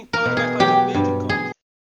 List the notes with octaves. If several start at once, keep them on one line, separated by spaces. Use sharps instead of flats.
A#4
B2
G#4
F#3 G4
G2
G#4